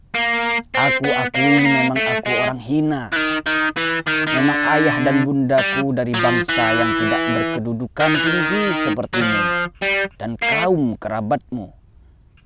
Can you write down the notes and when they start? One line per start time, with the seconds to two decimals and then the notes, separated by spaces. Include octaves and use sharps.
0.15 A#3
0.75 C4
1.05 B3
1.35 A#3
1.58 B3
1.65 A#3
1.96 A3
2.26 G#3
3.13 E3
3.16 D#3
3.47 D#3
3.77 E3
4.07 D#3
4.27 D#3
4.38 D3
5.58 G3
6.14 F#3
6.19 F3
6.49 E3
8.00 D#3
8.14 E3
8.27 D#3
9.14 F#3
9.21 F3
9.82 G3
10.42 A#3
10.52 A3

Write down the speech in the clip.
aku akui memang aku orang hina. Memang ayah dan bundaku dari bangsa yang tidak berkedudukan tinggi sepertimu dan kaum kerabatmu